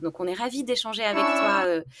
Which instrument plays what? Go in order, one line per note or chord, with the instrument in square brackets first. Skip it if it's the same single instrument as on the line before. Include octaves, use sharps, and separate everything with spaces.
[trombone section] C#4 D4 E4 [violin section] C#6 E6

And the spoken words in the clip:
Donc on est ravis d'échanger avec toi